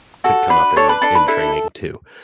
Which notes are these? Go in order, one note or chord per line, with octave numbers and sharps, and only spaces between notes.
F#4 A4
D4 B4
D4 A4 C#5
B4
D4 A4
B4
E4 A4